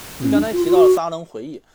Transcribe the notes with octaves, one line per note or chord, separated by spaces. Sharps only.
C#4
D4
F4
F4
F#4